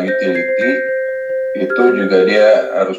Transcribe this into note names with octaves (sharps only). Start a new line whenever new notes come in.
C5 G6 A#6
G#6 C7
C5
G6 A#6
C5
C5
G4 F6 G#6
G4
D5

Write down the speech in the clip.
utility itu juga dia harus